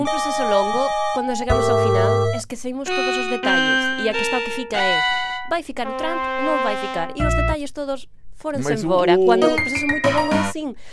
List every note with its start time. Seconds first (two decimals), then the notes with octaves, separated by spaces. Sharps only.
0.05 D#5 G#5 D6
1.50 G#2 A3 G4 A#4 E5
2.86 F#4 D#6
3.42 C4 G6
4.12 A#4 A5
4.74 F#5 B5
5.86 C4 C5
7.20 A#1 E5
9.42 D#4
9.58 C7
9.75 D7
9.89 A#6
10.04 A1
10.17 A#5
10.32 G2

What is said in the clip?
um processo longo, quando chegamos ao final, esquecemos todos os detalhes e a questão que fica é vai ficar o Trump ou não vai ficar e os detalhes todos foram-se embora. O... Quando o processo é muito longo é assim.